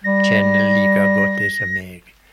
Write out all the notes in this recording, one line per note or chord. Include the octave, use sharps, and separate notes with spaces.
G3 A#6